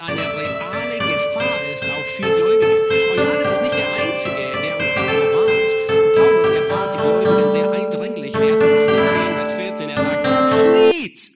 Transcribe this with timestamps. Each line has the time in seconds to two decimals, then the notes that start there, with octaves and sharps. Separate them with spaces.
0.08 D5
0.18 E5
0.45 E5
0.73 D5
1.00 D5
1.40 C5
1.82 C5
2.23 A4
2.62 A4
2.90 C5
3.17 D4
3.44 G4
3.72 C5
3.98 D5
4.25 E5
4.53 D5
4.80 C5
4.96 G4
5.08 A4
5.47 C5
5.89 A4
6.16 E4
6.44 G4
6.70 G3
6.98 A3
7.25 G3
8.34 A3
8.60 D4
8.88 G4
8.98 E4
9.06 D4
9.15 E4
9.96 D4
10.24 C4
10.51 A3